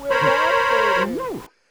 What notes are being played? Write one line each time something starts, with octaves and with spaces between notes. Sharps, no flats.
A#4 C5 C#5 B5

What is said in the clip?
We're back, baby. Woo!